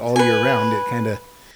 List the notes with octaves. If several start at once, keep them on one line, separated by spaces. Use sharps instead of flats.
B4 G#5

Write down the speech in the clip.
all year round, it kind of